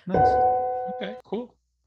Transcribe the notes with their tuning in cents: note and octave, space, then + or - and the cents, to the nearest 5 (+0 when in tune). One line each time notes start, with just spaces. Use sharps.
B4 +45 F#5 +15